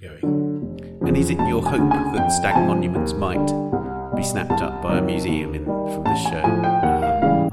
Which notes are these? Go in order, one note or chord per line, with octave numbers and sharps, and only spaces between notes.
D3 F#3
F1
E2 C#3 F3
E1 A5
G#5
D2 C#3
G#5
F2 G5
A5
C3 F3 G#5
D#2
D3 G3
C2
B2 G3
C2 A5
C3 D#3 F#3
D#2
D#3 G3
A1 A5
G#5
A2 F3 G#5
G5
D#2 F#5
F5
C#3 E3 G3 F5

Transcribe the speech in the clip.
going. And is it your hope that stag monuments might be snapped up by a museum in from this show? Um,